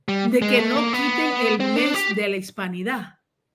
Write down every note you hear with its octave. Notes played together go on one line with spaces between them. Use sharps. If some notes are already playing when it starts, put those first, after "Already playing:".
G3
G#3
A3
A#3
B3
C4
D4
G4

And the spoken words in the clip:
de que no quiten el mes de la hispanidad.